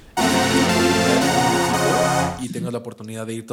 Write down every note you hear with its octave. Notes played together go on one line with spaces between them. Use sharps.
F#2 F3 A3 C4 F#5 A#5
F5 A5
F2 C#3 F3 F#5 A#5
D#5 F#5